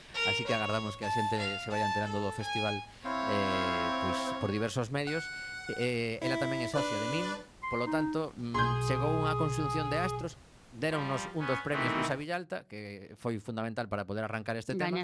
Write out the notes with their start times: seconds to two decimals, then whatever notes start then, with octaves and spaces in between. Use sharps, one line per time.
0.14 A#4
0.47 C#5
1.02 A5
1.38 F5
1.70 A5
2.05 A4
2.40 G#5
3.05 C4 E4 C5 C#5 F5
5.07 F#5
6.22 E4
6.74 D4 B4 D5
7.63 C6
7.87 D#4
8.54 B1 B2 G#4 C6 G6
10.89 F3 G3
11.39 B3 C#4
11.71 B2 D#3 E3 A3 B3 C4